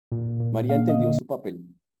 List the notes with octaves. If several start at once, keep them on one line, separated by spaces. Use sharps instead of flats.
A#2
A#2
A#3 F5
D#5
D3